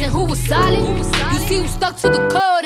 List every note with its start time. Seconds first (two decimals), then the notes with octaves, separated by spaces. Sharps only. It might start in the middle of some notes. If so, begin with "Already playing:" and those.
Already playing: G1 F#2 C#3
0.56 B1 A2 F#3 C#4 F#4 A4
2.04 G1 G2 D3 G3 D4 B4